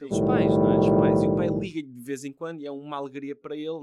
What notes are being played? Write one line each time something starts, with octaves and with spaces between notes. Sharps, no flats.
B1 A2 D#3 F3 G3